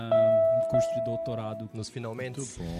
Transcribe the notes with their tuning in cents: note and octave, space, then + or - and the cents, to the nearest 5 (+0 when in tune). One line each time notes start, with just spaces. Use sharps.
E5 -10
E5 +5